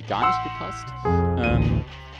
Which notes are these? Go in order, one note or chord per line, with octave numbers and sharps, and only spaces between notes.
F#5 C6 E6
F2 G#4
A1 D2 D#7